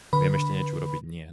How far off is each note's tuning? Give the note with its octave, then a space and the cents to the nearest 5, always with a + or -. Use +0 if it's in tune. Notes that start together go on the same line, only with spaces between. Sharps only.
D3 +0 B4 -15 B5 +0